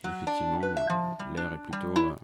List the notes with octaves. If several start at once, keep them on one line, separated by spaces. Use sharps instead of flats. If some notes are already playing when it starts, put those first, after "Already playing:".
F#3
D4
B4
E5
F3
G3
D4
G3
E4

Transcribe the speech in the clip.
Effectivement, euh, l'air est plutôt